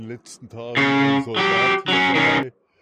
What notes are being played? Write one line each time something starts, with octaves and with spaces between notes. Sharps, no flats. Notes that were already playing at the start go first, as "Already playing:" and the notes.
C#3 C#5
F#3 G4
F#3 C#4
D#3 C#4